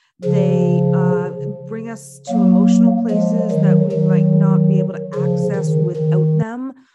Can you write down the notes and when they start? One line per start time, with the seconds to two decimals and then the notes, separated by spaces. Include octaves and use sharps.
0.24 C#3 F3
2.29 F#3 A#3
3.10 F3 G#3
3.51 D#3 F#3
3.92 D#3 F#3
5.15 C#3 F3
5.56 D#3
5.97 D#3